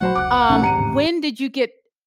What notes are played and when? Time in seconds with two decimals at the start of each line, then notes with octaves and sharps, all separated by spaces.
0.01 A#1 F#3 A3 F#4 C5 F#5 B5
0.15 F1 C#2 D6 F#6
0.49 C2 B2 F3 C#4 D#4 A4
0.62 G#1 G4 A#5 C#7 D#7
0.77 E2 A2 C#3